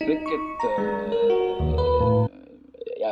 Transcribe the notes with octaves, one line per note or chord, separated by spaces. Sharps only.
D#4
C#6
A#5
G#3
A#4
F#4
D#2
B4
A2